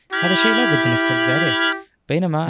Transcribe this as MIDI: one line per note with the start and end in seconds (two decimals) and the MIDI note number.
0.13 1.77 64
0.13 1.79 67
0.13 1.72 83
0.13 1.72 89
0.13 1.72 92